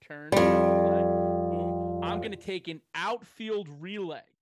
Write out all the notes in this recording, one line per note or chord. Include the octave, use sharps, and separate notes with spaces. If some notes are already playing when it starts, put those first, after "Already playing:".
F2 G3